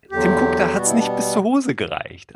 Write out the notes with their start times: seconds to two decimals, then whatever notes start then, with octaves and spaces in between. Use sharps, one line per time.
0.11 E2 D3 F#3 G4
0.74 B2 G3 B3 F#4
0.86 E4
0.96 D4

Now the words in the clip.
Tim Cook, da hat's nicht bis zur Hose gereicht.